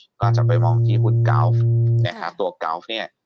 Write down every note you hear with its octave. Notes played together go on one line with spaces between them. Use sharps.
A#2